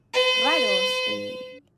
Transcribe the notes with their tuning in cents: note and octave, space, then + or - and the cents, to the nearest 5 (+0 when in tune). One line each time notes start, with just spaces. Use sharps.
C5 -45